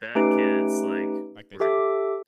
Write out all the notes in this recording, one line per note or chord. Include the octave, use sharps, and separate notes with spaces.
A3 C#4 D#4 G4 B4 D7
G4 A4 E5 D6